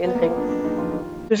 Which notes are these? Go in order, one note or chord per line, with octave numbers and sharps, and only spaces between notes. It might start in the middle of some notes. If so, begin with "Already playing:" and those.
F#1 B3
A#3
F3
B3
F2 D4
F#1 D4
F#1 D#4
F2 F4
D#2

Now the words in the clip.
inging. Dus